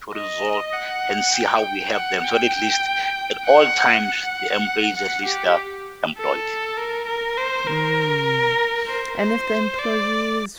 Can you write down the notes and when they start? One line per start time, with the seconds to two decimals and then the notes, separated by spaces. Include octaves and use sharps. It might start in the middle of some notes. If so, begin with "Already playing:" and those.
0.14 D#5
0.73 F#5
1.34 G5
1.95 F#5
2.25 G5
3.45 F#5
4.06 F#5
4.96 F#5
5.26 G4
6.17 A4
6.77 A#4
7.07 A#4
7.37 C5
7.67 A#4
8.88 C5
9.19 C5
9.79 D5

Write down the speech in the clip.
to resolve, and see how we help them. So that at least at all times, the employees at least are employed. Mm. And if the employee is